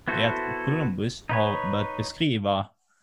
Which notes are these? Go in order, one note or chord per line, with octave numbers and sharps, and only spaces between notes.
B3 E4 F#4 A4 C5
D#4 B4 C#5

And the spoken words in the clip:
det är att Columbus har börjat beskriva